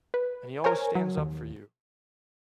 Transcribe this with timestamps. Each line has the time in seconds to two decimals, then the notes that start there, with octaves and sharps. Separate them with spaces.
0.14 B4
0.64 A#4 C5 C#5 G#5
0.95 F#3
1.17 D#2